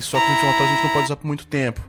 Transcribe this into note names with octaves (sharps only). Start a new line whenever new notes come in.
E4 A#5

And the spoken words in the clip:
Só que os anti-inflamatórios a gente não pode usar por muito tempo.